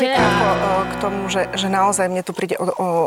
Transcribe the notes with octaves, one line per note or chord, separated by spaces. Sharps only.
B1 F3 B4 F#5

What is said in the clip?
Veľmi krátko a... k tomu, že, že naozaj mne tu príde o, o,